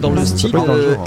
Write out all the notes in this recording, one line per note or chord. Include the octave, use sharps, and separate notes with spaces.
G#2
F2
F#3
F#2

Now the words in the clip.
Dans le style dans euh, genre.